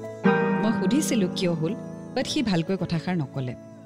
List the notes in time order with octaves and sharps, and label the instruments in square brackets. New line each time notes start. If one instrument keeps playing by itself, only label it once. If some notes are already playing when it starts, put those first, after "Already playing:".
[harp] E2 G3 A#4 G5 A#5 D#6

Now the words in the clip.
মই সুধিছিলোঁ কিয় হ'ল বাট সি ভালকৈ কথাষাৰ নক'লে।